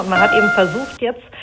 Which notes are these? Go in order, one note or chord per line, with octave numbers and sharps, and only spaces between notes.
F5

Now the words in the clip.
Und man hat eben versucht jetzt,